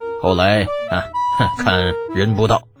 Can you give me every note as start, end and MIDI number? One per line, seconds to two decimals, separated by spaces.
0.01 0.19 70
0.25 0.47 68
0.52 0.64 44
0.67 0.84 74
0.88 1.08 76
1.14 1.52 83
1.58 1.68 59
1.71 2.04 70
2.09 2.21 64
2.23 2.45 51